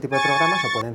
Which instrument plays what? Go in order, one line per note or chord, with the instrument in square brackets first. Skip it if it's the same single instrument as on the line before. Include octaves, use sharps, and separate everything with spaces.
[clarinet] G#5 [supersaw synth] C#6 A6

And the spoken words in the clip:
tipo de programas, o pueden